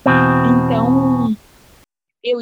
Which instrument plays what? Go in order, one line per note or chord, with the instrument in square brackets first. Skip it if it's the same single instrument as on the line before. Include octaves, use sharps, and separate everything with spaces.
[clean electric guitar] E2 B2 C4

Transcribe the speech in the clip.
Então, eu